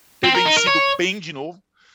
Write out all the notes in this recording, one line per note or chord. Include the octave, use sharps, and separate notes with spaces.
C4
A#4
D#4
A#4
C#5